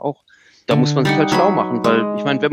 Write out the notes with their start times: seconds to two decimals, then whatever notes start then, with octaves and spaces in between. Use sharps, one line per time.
0.71 D3
1.05 G3 D#4 F#5
1.32 F#3 B4 B5
1.84 G#3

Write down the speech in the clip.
auch. Da muss man sich halt schlau machen, weil ich meine, wenn